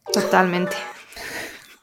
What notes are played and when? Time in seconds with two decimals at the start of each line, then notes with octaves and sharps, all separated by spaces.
0.06 F#4 G#4 A#4 D5 G5
0.23 A4 A#4 D#5
0.37 D6
0.54 B4 D5 F#6
0.66 G#5 C6 D6 E6 G#6 A6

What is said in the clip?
Totalmente.